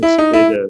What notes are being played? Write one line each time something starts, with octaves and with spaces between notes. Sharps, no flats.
E4
D#4
E4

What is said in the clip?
c'était de